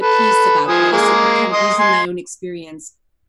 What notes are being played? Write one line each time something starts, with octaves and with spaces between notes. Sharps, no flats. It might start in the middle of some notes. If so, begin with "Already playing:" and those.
A4 B4
F3 G#5 D#6
G#3 A#3 G#4
D#5 C6 D#6
G#5 C6